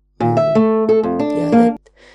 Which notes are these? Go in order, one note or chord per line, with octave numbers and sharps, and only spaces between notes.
A#2
E5
A3
A4
F2
D4
A#3